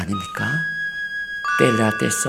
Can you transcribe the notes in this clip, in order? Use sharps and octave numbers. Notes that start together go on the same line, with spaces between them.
D#6
G#6
D6 F#6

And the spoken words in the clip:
아닙니까? 뗄래야 뗄수